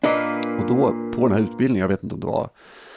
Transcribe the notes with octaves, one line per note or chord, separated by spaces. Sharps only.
A#2 A#3 D4 B4 D#5